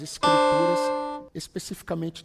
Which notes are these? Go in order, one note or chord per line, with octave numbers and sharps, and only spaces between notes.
D4 C5